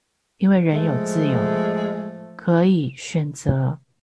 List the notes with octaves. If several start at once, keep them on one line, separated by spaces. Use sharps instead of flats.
F3 G#3 A3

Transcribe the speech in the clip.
因为人有自由，可以选择